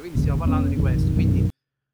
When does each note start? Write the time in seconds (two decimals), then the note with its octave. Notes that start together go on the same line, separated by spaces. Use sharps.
0.15 E1 A#1 D#2 C#3
0.44 F1 F2 B3 C#4
0.77 F#1 B1 F2 D#3
1.15 A#1 F#2 B2 D#3